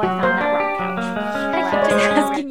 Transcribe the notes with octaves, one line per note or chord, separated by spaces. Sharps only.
F#3 F#4
A#3 C5
D4 D5
G4
F#3
A#3
G#3
C#4
E4
G#3 D5
C#5
G#3 C5
C#5
C#4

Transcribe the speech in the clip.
I found that rock couch. Yeah, where you I was did find a weird asking